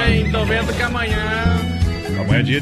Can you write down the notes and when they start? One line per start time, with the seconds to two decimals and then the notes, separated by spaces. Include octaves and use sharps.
0.07 D2 A2 D#3 G3
1.45 F2
2.31 G2 C#3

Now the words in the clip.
Quem tô vendo que amanhã. Amanhã é dia